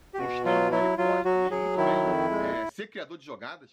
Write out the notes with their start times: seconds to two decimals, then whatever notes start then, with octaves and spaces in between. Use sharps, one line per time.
0.14 G4
0.18 B2 F#4
0.45 F#3 F4
0.71 F#3 E4
0.98 F#3 F4
1.24 F#3 F#4
1.51 F#3 G#4
1.77 D#3 E4
2.04 F2
2.31 G#3